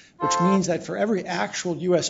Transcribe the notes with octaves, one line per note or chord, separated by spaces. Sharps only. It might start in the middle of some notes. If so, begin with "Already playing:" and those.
F4 A4 C5